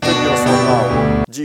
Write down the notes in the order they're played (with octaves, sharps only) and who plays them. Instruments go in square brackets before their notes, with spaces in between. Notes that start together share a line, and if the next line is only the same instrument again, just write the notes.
[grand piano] B2 [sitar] D4 F#4
[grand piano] B2
[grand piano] B2 [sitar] E4 G4
[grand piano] B2
D2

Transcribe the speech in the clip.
10 years from now G